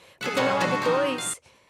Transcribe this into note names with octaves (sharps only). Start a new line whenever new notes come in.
G#4 A4 E5 F#5
B2 G3 F4 C#5 D#5 F#5
D4 F#4 A4
C4 D#4 A#4 D#5
F5